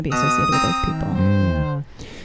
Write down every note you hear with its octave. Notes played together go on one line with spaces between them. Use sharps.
B2 D#6
C4 A#5
C5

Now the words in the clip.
to be associated with those people. Wow. Mm. yeah